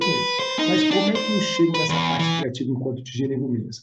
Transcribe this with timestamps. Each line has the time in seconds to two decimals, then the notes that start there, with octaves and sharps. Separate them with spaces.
0.01 B4
0.39 C5
0.59 D#4
0.91 D4
1.15 C5
1.74 B4
1.89 E2
2.19 E3